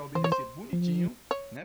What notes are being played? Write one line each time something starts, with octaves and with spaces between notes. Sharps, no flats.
E3 C5
C#5
C5
F3
C#5